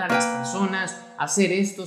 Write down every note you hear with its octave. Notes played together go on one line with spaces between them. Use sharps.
A#3 B4 G5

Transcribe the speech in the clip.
a las personas, hacer esto,